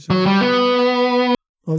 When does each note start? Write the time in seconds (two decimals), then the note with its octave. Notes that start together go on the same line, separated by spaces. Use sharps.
0.10 F#3
0.26 G3
0.41 B3